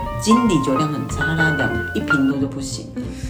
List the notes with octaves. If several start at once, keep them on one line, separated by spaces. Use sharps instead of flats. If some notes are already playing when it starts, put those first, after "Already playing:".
Already playing: A#5
C6
D#6
F#6
F#6
F#6
F6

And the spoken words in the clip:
经理酒量很差，他两一瓶多就不行。